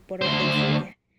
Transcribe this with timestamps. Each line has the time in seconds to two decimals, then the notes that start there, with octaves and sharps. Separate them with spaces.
0.22 D2 C5